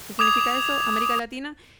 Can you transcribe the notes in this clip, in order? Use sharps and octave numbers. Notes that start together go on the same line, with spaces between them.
D6 D#6 G#6 F7